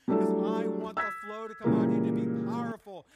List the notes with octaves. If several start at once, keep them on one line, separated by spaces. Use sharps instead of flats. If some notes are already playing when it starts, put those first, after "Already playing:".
F#3 G3 A3 D4 E4 A4
E6 G#6 B6
A#2 C#3 E3 G3 G#3 A#3